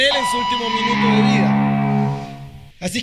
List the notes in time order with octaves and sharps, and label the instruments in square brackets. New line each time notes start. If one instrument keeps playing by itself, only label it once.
[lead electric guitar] C#2 B5